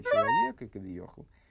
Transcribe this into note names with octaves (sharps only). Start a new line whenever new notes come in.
B4
D5
E5
C#5
A#5